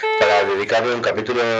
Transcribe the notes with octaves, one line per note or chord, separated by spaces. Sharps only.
A4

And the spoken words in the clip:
para dedicarle un capítulo